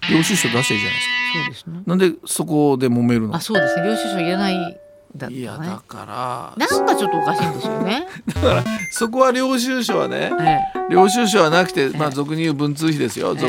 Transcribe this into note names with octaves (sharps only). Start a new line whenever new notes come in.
F#2 F3
C#3 E3
B3
E4 D5 F5 F#5 A6
C#4 F#4 G4 B4
G#5
A3
F2
B2
A3
C7
F#6
G4
F4
G5
F#4
F#5
F#4